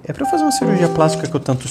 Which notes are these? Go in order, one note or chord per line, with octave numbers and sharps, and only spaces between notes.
G5
E3 C#4 G4 B4
E3 D#5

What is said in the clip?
é para eu fazer uma cirurgia plástica que eu tanto